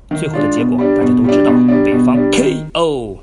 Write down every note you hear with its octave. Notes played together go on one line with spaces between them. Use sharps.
D#3
G#3 D4 F4
B2
G3 D4
B2
G3 D4
B2
G3 D4
B2
G3 D4
D#3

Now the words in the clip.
最后的结果大家都知道，北方 K.O.